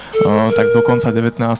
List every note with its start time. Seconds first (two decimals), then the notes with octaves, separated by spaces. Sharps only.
0.14 A4
0.49 A#4